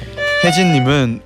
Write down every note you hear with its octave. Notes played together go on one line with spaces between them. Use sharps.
D5
F#5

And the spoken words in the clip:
혜진님은